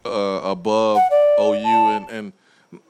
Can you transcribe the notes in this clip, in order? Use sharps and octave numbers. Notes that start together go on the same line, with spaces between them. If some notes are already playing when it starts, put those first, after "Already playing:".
F#5
D5
A5